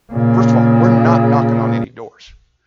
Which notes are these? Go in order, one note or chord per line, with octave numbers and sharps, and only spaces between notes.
A#2 C#3